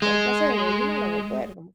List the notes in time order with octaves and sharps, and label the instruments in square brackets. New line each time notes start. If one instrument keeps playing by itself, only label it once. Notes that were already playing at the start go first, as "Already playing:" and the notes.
[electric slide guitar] G#3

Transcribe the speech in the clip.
por el placer o el dinero o el poder, como